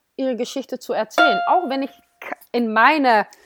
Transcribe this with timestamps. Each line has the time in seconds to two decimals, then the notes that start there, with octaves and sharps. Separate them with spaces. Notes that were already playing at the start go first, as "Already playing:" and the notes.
1.18 F5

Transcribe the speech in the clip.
ihre Geschichte zu erzählen. Auch wenn ich in meine